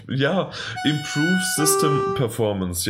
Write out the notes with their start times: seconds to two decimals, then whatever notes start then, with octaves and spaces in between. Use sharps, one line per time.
0.76 F#5 F#6
1.58 G4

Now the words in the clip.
Ja, Improve System Performance.